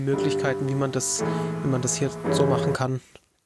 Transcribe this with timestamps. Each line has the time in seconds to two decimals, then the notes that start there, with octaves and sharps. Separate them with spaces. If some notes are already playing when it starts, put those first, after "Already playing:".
0.13 G2 D3 G3
1.19 A#1 G#2 E3 A3
2.24 G1 G2 E3 G#3 C#4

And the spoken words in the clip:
Möglichkeiten, wie man das, wie man das hier so machen kann,